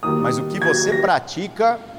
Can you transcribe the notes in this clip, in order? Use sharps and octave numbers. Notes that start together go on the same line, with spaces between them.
D#2 D#3 G3 D#6
G#6
G3 A#6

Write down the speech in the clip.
mas o que você pratica